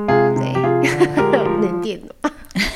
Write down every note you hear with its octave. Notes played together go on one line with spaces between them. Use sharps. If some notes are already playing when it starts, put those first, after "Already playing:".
Already playing: G#3
C3 F4 G#4
C3
G4
F3 F4 G#4
D3
G#3 G4 A#4
F3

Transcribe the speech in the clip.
sí, lo entiendo.